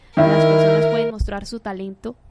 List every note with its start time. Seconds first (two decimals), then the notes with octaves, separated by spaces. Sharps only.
0.17 D#3 E4 A#4